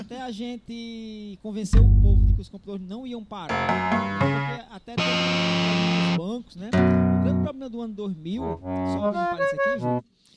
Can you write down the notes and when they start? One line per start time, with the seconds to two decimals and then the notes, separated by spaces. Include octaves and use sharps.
1.73 G1 E2
3.49 F1
3.69 F#2
3.92 G2
4.21 C#3
4.98 F3 D#5
6.73 F#2 B2
8.33 E2
8.59 F#2
8.99 G#3
9.13 F4
9.39 C#5
9.58 C#5
9.78 B2